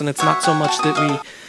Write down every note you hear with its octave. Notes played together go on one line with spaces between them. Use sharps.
F#4 C#5 E5 F#5
C#5 F#5 G5
F#4 A5
F#4 D#6
D#5 F5
A4